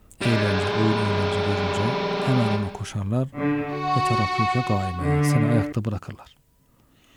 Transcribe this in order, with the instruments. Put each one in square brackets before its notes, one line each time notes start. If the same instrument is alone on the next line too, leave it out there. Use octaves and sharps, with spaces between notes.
[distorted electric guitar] G3 G#3
[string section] D3
F#4
D3